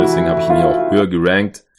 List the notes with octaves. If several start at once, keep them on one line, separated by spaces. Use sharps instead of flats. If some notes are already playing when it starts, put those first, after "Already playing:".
Already playing: D2 C3 E3 E4 F#4
F4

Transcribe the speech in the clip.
Deswegen habe ich ihn hier auch höher gerankt.